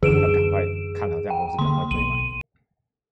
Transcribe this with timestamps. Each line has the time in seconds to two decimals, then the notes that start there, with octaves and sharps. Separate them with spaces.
0.03 F#2 D3 E3 G#4 D7 E7
1.30 G5
1.59 D3 A#3 C6
1.91 B1 D#7